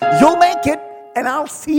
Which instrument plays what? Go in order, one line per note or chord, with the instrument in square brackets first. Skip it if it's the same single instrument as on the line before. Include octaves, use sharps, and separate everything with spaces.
[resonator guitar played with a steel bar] G#4 F5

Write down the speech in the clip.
you'll make it and I'll see